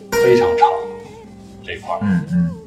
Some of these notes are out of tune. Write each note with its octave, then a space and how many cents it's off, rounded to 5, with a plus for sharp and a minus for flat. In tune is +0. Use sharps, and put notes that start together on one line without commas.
A#4 +10